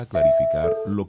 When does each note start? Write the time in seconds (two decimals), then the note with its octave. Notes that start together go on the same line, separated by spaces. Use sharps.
0.15 E5
0.64 A4